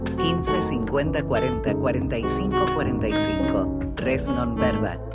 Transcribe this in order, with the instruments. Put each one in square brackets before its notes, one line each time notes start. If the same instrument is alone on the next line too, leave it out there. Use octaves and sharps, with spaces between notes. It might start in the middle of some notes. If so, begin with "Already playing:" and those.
Already playing: [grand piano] C3 F#3 A3 C4
[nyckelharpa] F#4
[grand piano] D#2 D#3 F#3 A3 D#4 [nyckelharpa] F#4
[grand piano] F#1 F#2 E3
[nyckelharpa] A4
[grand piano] F#1 F#2 C#3 G#3 D#4
[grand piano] C3 D#3 G#3 C4 [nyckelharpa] F#4
[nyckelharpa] F#4
[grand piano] A1 G#2 D#3
[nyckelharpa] D#4
[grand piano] F#2 C#3 F#3 C#4
E2 C3 E3 A3 C4
[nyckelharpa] C#4
[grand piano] G#1 G#2 D#3 [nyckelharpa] A3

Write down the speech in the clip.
15 50 40 45 45. Res Non Verba.